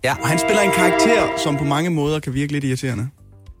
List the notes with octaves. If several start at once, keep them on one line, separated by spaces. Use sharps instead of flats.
E4 G4 A#4 F5